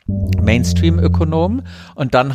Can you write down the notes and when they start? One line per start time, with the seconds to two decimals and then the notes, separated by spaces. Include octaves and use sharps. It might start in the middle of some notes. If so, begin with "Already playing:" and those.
0.08 G2
0.23 F#2
0.38 F2